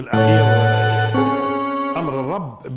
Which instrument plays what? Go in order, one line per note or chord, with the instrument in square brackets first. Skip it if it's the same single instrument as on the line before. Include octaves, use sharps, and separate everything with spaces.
[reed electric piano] A2 C#5 [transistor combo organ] A4 F#5
[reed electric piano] C4 G#4 [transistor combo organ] C#4